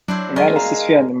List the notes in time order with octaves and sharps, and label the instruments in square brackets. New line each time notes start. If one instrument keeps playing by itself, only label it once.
[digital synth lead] F#3 [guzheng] D4 E4 C5
[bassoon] G#3 [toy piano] G#4 D#5 C#6 [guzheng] A#4 G#5
[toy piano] F#4 A#5 [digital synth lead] F5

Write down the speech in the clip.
معنا السي سفيان.